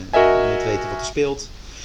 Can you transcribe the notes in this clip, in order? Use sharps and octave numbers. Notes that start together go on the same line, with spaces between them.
F#4 A#4 D#5 E5 G#5